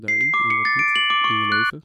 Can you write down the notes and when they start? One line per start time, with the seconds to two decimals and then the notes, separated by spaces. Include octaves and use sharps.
0.08 C7
0.21 C7
0.34 D6
0.50 C#7
0.65 A6
0.79 D7
0.96 F#7
1.10 D6
1.24 C#6
1.52 F#6